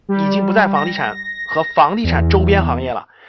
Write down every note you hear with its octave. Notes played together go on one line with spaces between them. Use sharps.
G3
A#6
E2